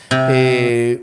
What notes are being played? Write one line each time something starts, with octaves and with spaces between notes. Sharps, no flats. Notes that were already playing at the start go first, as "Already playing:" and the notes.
C3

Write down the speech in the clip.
eh,